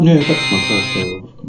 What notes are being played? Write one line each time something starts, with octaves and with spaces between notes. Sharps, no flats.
C3 D#6 C7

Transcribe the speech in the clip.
Не, я так смотрел за его